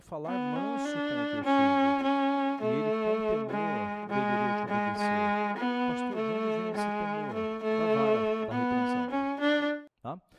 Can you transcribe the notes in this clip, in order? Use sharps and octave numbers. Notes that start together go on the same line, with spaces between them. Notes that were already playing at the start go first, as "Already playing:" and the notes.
B3
C#4
D4
C#4
C#4
A3
G#3
G#3
G#3
G#3
B3
A3
G#3
A3
A3
B3
C#4
D4